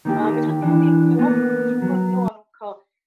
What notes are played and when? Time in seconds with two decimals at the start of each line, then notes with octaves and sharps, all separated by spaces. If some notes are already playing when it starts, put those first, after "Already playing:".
0.05 D#3 A#3 G4
0.62 E3 D4
1.19 A#3 B3
1.82 F#3